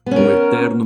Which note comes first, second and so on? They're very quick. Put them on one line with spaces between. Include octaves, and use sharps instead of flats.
B3 C#4 A#4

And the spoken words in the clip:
um eterno